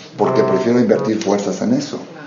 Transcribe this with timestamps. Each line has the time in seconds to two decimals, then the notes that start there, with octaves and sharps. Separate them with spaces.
0.15 C3
0.88 C#3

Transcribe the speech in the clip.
porque prefiero invertir fuerzas en eso.